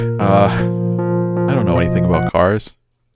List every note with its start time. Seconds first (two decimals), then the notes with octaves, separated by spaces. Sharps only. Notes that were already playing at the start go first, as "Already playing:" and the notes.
Already playing: A#2 A#4
0.20 F3
0.60 F3
0.99 F3
1.37 F3
1.75 B2 D#5
2.14 F#5